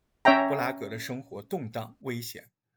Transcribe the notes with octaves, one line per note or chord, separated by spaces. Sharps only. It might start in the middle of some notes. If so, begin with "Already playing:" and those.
C#4 C#5 E5 G5 A#5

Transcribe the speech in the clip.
布拉格的生活动荡危险。